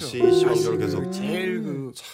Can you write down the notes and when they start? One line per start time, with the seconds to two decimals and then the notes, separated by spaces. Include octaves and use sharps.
0.20 F4 F#4